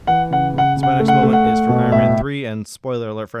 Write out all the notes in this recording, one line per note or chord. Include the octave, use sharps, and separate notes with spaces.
E3 F#5
C#3 F#5
C#3 F#5
C#3
F#5
A3
F#5
A3
F#5
A3
B2
A2 E5